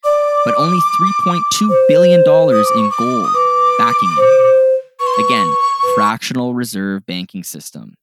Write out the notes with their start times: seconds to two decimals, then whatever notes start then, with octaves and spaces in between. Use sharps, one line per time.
0.04 D5 D6
1.69 C5
2.52 D#6
2.65 D6
2.77 C#6
2.91 D6
3.24 D#6
3.34 B4 D6
4.17 C5
5.00 B4 C#6
5.07 C6
5.14 C#6
5.83 B4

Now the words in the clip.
but only $3.2 billion in gold backing it. Again, fractional reserve banking system.